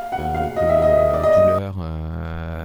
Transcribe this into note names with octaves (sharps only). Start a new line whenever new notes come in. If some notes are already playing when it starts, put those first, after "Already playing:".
Already playing: F5
F#5
F5
D#5
E5
D#5
D5
D#5